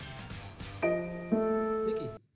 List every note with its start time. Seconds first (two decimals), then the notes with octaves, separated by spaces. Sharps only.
0.82 F3 D#5 D7
1.32 A3 A4